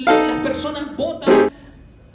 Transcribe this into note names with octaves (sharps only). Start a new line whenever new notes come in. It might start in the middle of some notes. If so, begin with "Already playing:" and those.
D#4 A4 F5
A3 C4 D#4 G4 G#4